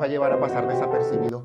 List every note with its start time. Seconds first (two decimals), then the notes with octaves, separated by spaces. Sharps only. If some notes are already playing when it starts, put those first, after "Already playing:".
Already playing: C3 B3 D#5 E5
0.22 C5
0.29 C3 F#3 B3 D#5
0.49 F#4
0.64 F#4
0.70 G4
0.91 A4
1.10 C3 D#3 F#3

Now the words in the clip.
va a llevar a pasar desapercibidos